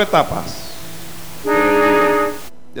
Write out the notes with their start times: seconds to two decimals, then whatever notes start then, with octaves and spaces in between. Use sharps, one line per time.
1.45 D4 D#4 G#4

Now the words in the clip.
etapas te bendiga. De